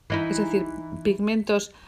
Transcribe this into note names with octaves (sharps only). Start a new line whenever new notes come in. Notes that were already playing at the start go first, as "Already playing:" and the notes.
E3 D#4 E4